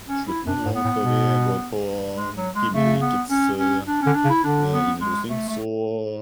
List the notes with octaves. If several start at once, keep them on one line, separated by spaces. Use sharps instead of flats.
C#4
E4
F#2 D4
G#2
B3
A2
B2
G#3
F#3
G#3
C#3 A3
B3
C#4
C#4
D4
D3 C#4
D4
C#3
E4
D3 D4
B3
G#3
A3
A3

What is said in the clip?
slutten, og før vi går på himmelrikets eh, eh, innlosing, så